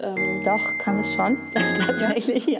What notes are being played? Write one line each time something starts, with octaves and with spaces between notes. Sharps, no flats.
F#2 D#3 A#3 C7
F#2 D#3 A#3
F#2 F3 C4 D#4 G#4 G#6
F#6